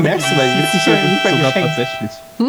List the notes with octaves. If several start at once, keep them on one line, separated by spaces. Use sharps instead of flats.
E5 G5